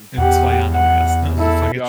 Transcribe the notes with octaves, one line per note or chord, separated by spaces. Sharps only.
E2 G4 F#5
F#5
E4 A4